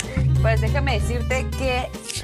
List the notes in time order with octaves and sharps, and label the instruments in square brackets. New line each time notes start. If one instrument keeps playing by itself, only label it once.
[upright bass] D2 C3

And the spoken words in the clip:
Pues déjame decirte que